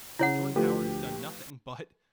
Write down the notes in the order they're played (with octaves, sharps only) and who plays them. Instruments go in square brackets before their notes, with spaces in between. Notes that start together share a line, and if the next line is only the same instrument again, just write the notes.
[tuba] C#3 [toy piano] E4 C#5 F#5
[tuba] D2 [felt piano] F3 A3 B4 [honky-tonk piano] G4